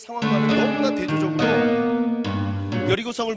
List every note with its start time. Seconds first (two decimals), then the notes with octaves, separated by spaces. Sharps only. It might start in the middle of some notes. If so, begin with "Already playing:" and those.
0.22 D3 A3
0.49 D4 G#4 D#5
1.08 D#3
1.39 A#3 B3 D#5
2.24 G2
2.72 A#2 F#3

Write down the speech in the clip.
상황과는 너무나 대조적으로 여리고성을